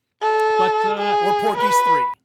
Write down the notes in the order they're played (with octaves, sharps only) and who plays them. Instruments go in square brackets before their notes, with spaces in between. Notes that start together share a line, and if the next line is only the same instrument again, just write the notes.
[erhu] A4
G#4
B4